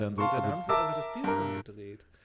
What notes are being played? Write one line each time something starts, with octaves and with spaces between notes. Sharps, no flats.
F5 A5 C6 C#6
A#4 E5 A5 D6 E6
G2 A#4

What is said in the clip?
dann so- Und dann also- haben sie einfach das Bild umgedreht.